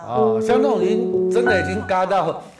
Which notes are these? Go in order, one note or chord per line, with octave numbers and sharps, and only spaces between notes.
A3
A3
F#3
F#3
F#2 F#5 F#6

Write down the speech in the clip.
哦，像那种已经真的已经嘎到